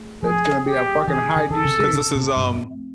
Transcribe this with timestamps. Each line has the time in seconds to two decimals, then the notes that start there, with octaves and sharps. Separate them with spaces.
0.22 F3 G#4
0.65 G4
1.07 E3 G#4
1.36 D3
1.50 D#3 A4
1.65 C#3
1.79 C#3
1.93 C#3
2.15 B2
2.36 G2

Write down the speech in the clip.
it's gonna be a fucking high DC. Because this is um,